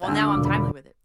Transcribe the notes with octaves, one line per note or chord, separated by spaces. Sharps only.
D3 E6
D6
E1
B5